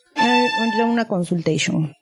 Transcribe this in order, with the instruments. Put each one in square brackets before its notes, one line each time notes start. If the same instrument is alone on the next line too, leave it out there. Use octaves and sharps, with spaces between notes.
[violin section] A5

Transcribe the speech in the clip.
Una consultation.